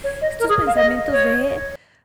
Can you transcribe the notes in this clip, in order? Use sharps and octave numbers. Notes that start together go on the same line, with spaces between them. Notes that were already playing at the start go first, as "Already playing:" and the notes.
C#5
D#5
A#4
G#4
F5
D#5
C#5